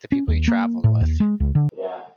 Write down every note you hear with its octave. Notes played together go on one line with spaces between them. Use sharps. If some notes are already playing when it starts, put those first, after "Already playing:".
C#4
D#2
A#3
A2
D#2
G#3
C#2
D3